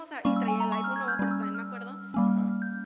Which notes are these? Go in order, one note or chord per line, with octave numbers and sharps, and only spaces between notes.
G3 A#3 C#4 C#6
E6
G#5
A#5
C#6
F6
G#6
G6
G3 C#4
E6
E6
F6
G3 A#3 C#4
G6